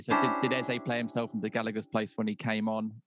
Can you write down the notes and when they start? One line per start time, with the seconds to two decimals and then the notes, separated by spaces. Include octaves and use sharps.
0.10 C#4 D4 E4 G4 C5